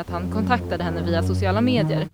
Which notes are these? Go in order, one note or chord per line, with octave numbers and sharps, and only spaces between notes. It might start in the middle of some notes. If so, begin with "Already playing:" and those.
F2
F#2
F2
F2
F#2
G#2
D#3